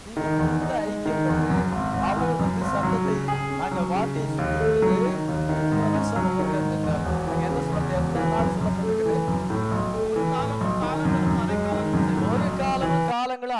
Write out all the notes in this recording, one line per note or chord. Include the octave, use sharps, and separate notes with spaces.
D#3
E2
D#4
G#3
D#3
E2
F#2
G#1
G#1
E3
F#2
G#1
F#3
C#3
G#4
C#4
F#3
C#3
D#3
D#2
A3
F#3
D#3
D#2
D#3
G#2
C#4
F#3
D#3
G#2
E2
E1
E3
C#3
E2
E1
E3
F#2
F#2
A3
E3
F#2
A2
B1
A3
E3
A2
B1
D#3
F#2
F#2
G#3
D#3
F#2
A2
B1
B1
E3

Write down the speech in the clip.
தூதனோடு கூட ஐக்கியப்பட்டு அவர்கள் வந்து சத்தத்தை அங்கே வார்த்தையை சொல்லும் பொழுது மூன்றரை வருஷம் என்ன என்றால் அங்கே என்ன சொல்லப்படும் எத்தனை நாள் சொல்லப்பட்டிருக்குது? ஒரு காலமும் காலங்களும் அரை காலமும் செல்லும் ஒரு காலமும் காலங்களும்